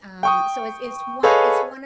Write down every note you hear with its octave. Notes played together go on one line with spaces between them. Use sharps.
G5 C#6 D#6
G#4 A4 B4 C#5 D#5 F5